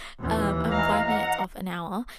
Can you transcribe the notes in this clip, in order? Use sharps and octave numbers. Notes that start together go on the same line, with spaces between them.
D#2 E3
D#5 F5 A#5
F#5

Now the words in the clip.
Um, I'm five minutes off an hour.